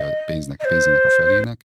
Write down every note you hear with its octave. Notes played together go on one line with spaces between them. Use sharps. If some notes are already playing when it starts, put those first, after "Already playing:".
Already playing: D#5
D#5
C5